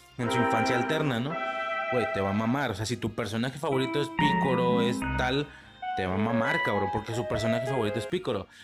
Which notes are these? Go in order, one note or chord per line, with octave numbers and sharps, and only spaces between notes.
C4 E4 G4 A#4 G5
E5 G5
E4
F3 F#3 G#3 A3 A#5
B4
G#3 B3 C4
C2 D#4 F#6
F#5
A3
C#5
B5
G#5
D#5
E5
G#4
C5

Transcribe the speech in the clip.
en su infancia alterna, ¿no? Güey, te va a mamar, o sea, si tu personaje favorito es Pícoro, es tal, te va a mamar, cabrón, porque su personaje favorito es Pícoro,